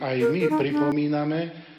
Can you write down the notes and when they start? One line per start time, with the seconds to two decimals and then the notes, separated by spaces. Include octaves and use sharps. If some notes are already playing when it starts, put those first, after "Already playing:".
0.20 A#4
0.40 A#4
0.50 D#4
0.71 D4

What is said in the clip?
aj my pripomíname,